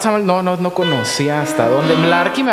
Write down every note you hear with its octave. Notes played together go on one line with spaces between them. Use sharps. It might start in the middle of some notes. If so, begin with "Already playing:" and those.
B4
D#4
A2 A3 C4